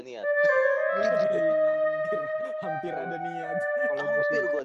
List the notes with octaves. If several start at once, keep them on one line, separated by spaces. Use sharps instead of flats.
D5
D5
C5
C#5
D#5
E5
D#5
D#5
G5
F#5
D5
D5